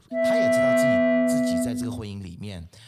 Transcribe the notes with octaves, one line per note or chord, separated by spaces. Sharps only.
B3 E5